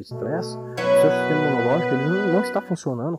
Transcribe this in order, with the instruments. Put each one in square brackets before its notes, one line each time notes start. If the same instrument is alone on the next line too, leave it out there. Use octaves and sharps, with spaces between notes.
[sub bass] B2 [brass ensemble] A3
[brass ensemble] F#2 B3 F#5 [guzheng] F#3 E4 C#5 [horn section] B4